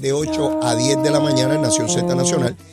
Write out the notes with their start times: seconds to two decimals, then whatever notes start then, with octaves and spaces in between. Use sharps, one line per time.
0.27 D#4
1.88 F3